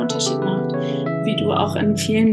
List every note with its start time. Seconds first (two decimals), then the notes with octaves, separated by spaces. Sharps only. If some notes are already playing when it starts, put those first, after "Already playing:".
Already playing: E3 B3 B4 E5
0.09 C#3 A4
0.26 C#3 G4
0.42 E3 B4
0.58 B3
0.74 C#3 C#5
0.90 C#3
1.06 E3 E5
1.22 G3
1.39 G2
1.54 G2
1.70 E3
1.86 G3